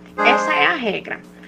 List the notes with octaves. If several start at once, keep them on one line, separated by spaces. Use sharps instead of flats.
G#3 D4 G#4 C5